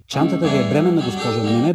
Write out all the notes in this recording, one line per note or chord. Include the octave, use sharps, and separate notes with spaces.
C#2
E2 G2 E3 D4
F#3 G3
D4 G4 A4
G3 A#3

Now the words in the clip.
Чантата ви е бременна, госпожо, не ме